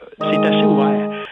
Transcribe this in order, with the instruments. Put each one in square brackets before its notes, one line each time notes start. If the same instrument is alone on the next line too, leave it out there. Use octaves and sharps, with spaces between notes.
[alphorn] D#3 [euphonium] G#3 [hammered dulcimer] D#5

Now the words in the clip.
c'est assez ouvert.